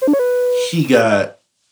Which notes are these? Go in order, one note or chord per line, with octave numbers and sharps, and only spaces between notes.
C5
D4
C#5
B4